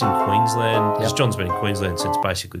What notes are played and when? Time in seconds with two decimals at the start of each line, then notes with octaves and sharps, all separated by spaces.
0.01 C4 F#4 A4 F5
0.19 A3 C5 F5
0.73 G#3 D#4 E5 C6
1.49 C5 F#5
2.00 D4 B5